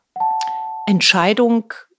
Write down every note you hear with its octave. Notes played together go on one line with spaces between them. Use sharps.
F#5 A5